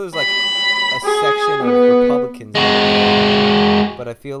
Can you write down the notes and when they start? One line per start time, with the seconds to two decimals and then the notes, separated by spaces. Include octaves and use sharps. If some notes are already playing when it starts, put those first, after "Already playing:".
0.16 B5
1.04 G#4
1.63 B3
2.55 G#3 F#4